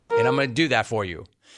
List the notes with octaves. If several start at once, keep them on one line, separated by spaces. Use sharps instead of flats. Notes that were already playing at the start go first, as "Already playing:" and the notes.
A#4